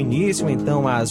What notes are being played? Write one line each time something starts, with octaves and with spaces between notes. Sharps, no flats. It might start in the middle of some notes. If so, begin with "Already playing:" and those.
Already playing: G#2 D#3 G#3
G#2 D#3 G#3
D#3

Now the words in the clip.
início então às